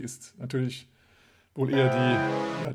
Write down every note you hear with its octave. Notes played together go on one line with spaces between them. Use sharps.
C#3 E3 G#3 B3 E4 C5 G5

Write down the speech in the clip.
ist natürlich wohl eher die, ja,